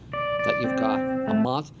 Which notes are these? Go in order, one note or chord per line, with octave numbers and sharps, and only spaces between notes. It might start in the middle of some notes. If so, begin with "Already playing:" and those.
D5
D5
C4
A3